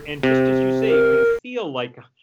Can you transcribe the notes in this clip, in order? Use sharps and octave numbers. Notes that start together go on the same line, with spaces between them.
C3
A#4